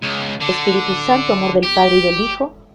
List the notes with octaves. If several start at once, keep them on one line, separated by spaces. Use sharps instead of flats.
C#2
D3
G4